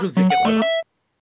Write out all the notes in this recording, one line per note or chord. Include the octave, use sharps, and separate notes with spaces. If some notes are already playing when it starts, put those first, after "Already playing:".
F#3
F#5
A3
E5